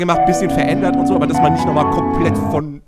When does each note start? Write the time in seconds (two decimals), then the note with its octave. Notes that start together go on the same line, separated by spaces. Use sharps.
0.14 E3 D5 F#5
0.30 B3
0.46 C#3
0.62 E1
0.78 C#3
0.94 C#3
1.10 E2
1.27 E2
1.34 F#5 A5
1.42 E2
1.58 F#2 G#5 B5
1.74 A3
1.82 A5 C#6
1.90 F#2
2.06 A3
2.22 G#1